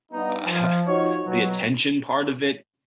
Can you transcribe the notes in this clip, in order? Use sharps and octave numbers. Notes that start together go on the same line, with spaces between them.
G2 B3 D#4
F3
D#4 F4 F#4 C#5
B2 F#3